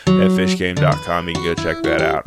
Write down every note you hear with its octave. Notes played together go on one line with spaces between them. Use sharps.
F#3
D3
B4
F#4
E4
F#4
G4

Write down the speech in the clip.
at fishgame.com. You can go check that out.